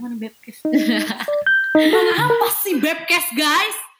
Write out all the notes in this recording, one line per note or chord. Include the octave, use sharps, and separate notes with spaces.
D#4
D5
G6
D#4
A4
D3
A#4